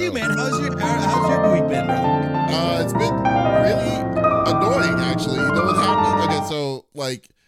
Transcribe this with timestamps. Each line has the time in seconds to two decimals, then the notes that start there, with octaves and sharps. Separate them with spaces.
0.22 D3 F6
0.37 A3
0.52 F2 D#6
0.67 C4
0.83 D3 A#5
0.98 A3
1.06 A#5
1.13 F2 C6
1.24 D#5
1.28 C4 D5
1.43 D3 D#5
1.58 A3
1.73 F2 F5
1.88 C4 G5
2.04 D3 A5
2.19 A3
2.34 F2 A5
2.49 C4
2.65 A#2
2.80 G3
2.95 C2 A#5
3.10 C4
3.25 A#2 G5
3.36 F5
3.41 G3 D#5
3.56 C2 D#5
3.71 C4
3.86 A2
4.02 F3
4.16 A#1 D#5
4.24 D#6
4.31 A#1 D6
4.46 A2 D6
4.62 F3 D6
4.77 A#1 F6
4.92 A#1
5.07 D#3
5.23 A3
5.38 G2 F6
5.49 G2 C6
5.59 D6
5.68 D#3 D#6
5.78 D6
5.83 A3
5.88 A#5
5.98 G2 A5
6.13 G2 A#5
6.29 G5